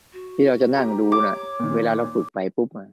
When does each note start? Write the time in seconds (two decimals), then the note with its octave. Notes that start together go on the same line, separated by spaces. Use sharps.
0.13 F#4
0.76 G4 A#5
1.12 C#5 D6
1.59 A#2 D#3